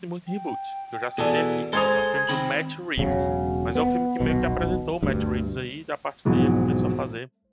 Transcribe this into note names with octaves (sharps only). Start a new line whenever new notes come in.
G5
B2 E3 B3 G#4 A4 D5
G#3 A4 C5 G5 A#5 D#6 G#6
D#3 C4 G5 B5
E1 C#3 F#3
B3
D#1 B1 B2
D2 G2
B1 F2 G#2 B2 E3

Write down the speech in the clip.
e muitos reboots, que eu já citei aqui. É um filme do Matt Reeves. Mas é o filme que meio que apresentou o Matt Reeves aí, e a partir daí ele começou a fazer